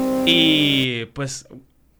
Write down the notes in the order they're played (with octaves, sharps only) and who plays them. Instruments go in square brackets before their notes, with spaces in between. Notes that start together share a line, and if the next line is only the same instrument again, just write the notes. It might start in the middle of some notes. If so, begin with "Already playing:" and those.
Already playing: [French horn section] G#2 D#3 G3 C4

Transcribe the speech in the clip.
Y pues,